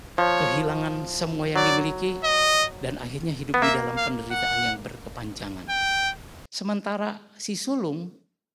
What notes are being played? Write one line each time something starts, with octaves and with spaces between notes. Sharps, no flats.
F3 C#5
F#3 D5
D#5
B3
A#3 E5
F5
F#5
G5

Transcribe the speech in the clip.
kehilangan semua yang dimiliki dan akhirnya hidup di dalam penderitaan yang berkepanjangan. Sementara si sulung